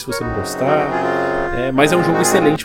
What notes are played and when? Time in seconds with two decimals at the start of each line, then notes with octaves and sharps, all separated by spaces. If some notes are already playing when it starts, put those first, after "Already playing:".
0.10 A#4 C#5
0.20 D#4 F#4
0.29 F#2 C#3 F#3 C4
0.66 D#4 F#4
0.78 D#4 F#4
0.91 F4 G#4
1.02 F4
1.75 A#2 G#3 C4 D#4
1.94 F4
2.13 D#4 F#4
2.18 A#4
2.22 F4 G#4
2.31 D#4 F#4
2.41 F4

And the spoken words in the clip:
se você não gostar. É, mas é um jogo excelente